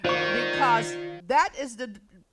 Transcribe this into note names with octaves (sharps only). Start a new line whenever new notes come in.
D#3 F4 C5 D5 F5 C#6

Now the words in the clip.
Because that is the